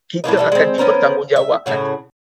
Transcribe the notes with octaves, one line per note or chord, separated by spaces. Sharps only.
A2 E3 A#3 D#4
E3 G3 A4
G#3 C4
B3 C#4 A#4 C5
E5
A2 C#3 F#4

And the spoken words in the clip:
Kita akan dipertanggungjawabkan.